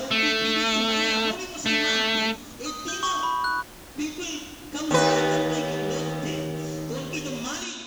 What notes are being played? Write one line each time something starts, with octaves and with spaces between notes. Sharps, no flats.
A3
A3
D#6
G6
C#6
B5
F#6
D#2 B4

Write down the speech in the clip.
ان کی بیوی سمیہ وہ بھی مسلمان تھی۔ یہ تینوں بالکل کمزور طبقے کے لوگ تھے۔ تو ان کے جو مالک